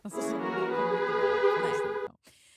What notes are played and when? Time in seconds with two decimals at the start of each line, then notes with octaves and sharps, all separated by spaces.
0.11 E3 A#3 C#4 E4 G#4
0.41 F#4 A#4
0.71 G#4 B4